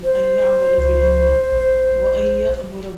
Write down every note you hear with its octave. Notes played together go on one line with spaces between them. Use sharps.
C5
C#2
A#1